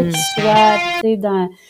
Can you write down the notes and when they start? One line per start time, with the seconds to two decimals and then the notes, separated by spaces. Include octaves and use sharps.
0.14 G5
0.38 D#3
0.56 F4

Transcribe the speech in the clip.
qu'ils Mhm. soient, dans,